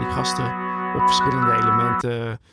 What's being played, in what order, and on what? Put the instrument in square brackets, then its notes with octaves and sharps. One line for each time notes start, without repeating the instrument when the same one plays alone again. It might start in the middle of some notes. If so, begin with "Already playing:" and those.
Already playing: [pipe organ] F#3 B3 F#4
[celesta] B5
F#6
E6
E6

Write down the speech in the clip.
die gasten. Op verschillende elementen.